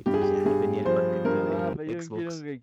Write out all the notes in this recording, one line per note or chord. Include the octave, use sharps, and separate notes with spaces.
G2 G4
G#4
G4
G2 G#4
F3 C5
G2 A#4